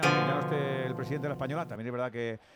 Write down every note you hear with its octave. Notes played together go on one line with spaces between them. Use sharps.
B2 D3 F3 G#5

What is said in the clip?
Aunque ya no esté el presidente de la Española, también es verdad que